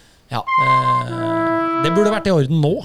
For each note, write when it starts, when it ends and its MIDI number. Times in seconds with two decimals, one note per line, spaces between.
0.47 0.99 84
1.10 2.21 64